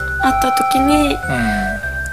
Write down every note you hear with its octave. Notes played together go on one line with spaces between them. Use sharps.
G5
F#5
E5